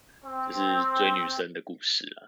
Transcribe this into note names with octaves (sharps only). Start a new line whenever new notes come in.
C4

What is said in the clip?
就是追女生的故事了。